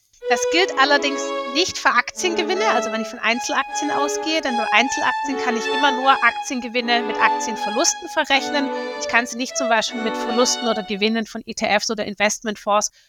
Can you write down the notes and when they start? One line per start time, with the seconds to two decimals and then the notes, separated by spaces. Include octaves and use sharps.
0.23 B4
0.61 C#4 E4 G#4
1.00 C#5
2.16 A3 D4 G#4
2.54 E5
3.31 G#5
3.70 D4 G#4 G#5
4.48 G#5
4.86 A5
5.24 C#4 F#4 A4
5.63 A5
6.02 G#5
6.79 B3 D4 G#4
7.17 A5
7.57 G#5
8.33 B3 D4 A4 F#5
8.72 D5
9.50 E5
9.88 B3 D4 F#4 A4 F#5
10.27 F#5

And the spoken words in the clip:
Das gilt allerdings nicht für Aktiengewinne, also wenn ich von Einzelaktien ausgehe, denn bei Einzelaktien kann ich immer nur Aktiengewinne mit Aktienverlusten verrechnen. Ich kann sie nicht zum Beispiel mit Verlusten oder Gewinnen von ETFs oder Investmentfonds